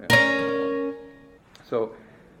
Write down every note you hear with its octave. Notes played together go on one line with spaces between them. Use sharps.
C#4 A#4